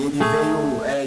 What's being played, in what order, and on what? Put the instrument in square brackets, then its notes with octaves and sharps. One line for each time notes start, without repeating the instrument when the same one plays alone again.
[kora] A3 G#4